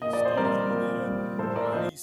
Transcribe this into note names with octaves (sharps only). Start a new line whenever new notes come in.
A#2 D#5
D5
C5
G3 C4 A#4 D5
A#2
G3 C4
A2 A4 C5
A#4 D5
F3 A#3 C5 D#5